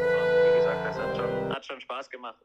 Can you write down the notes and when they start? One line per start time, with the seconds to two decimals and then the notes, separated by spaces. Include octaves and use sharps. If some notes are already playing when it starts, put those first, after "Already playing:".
Already playing: F#2 D3 F3 B4
0.93 C#2 C3 D#3 G3 C4 C5
1.14 C5
1.17 B4